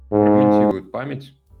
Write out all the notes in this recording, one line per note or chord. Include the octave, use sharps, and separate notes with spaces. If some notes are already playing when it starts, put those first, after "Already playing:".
G#2